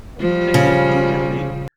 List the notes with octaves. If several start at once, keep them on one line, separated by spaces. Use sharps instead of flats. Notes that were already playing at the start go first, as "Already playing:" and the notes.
F3 G3
C#3